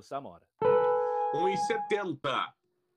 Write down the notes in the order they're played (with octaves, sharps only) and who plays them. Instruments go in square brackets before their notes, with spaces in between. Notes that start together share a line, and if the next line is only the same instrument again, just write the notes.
[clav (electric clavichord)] A4 B4 [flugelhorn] G#5